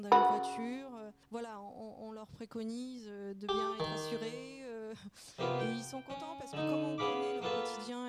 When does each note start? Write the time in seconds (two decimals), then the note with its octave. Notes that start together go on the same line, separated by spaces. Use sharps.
0.12 C#3 F#4 B5
3.49 G4
3.80 D#3
5.39 C3 A#3 B3 F4
5.60 G5
6.10 C#4
6.53 D3 D#4
6.98 B3 G#4 F5 B5 D6
7.42 A#3 B3 F4 A4 B4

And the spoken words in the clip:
d'une voiture. Euh, voilà, on, on, leur préconise de bien être assurés et ils sont contents parce que comme on connaît leur quotidien